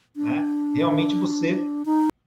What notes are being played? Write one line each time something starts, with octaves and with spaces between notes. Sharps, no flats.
D4
D#4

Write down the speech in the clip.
né, realmente você